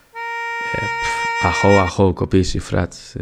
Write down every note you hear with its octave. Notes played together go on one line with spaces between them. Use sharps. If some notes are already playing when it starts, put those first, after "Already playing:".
A#4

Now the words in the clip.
eh, pf, ajo, ajo, copis y frats.